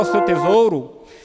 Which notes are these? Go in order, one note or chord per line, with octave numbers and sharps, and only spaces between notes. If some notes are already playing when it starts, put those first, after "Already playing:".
Already playing: F4 B4
F5 A5
F5 A5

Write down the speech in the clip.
o seu tesouro.